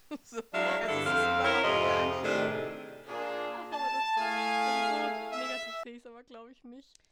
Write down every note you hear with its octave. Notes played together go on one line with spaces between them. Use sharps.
F#3 G#3 D4 E4 E5 F5
G2 D3 E4 A4
F2 C4 F5
E4 A#4 C#5
F2 G#2 C3 F3 G4 D#5
A2 C3 D#3 D4 G#4 A4
A#2 A#3 D4 G#4
A5
A3 E4 G#4 F5 G#5
E5